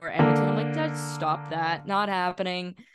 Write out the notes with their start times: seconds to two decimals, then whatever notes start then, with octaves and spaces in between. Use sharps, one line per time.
0.19 D3 A#3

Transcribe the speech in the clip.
or Edmonton. I'm like, stop that. Not happening.